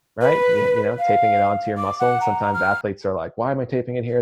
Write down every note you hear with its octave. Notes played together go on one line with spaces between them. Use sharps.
B4
F5
D6
F#5
A#5
F6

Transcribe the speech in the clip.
right? You, you know, taping it onto your muscle. Sometimes athletes are like, why am I taping it here?